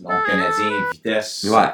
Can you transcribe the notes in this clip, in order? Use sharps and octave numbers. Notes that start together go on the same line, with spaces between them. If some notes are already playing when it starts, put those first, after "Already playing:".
A4
G#4
A4
B4